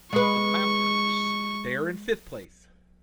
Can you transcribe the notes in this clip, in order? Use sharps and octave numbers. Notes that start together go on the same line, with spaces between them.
G#3 B4 C#6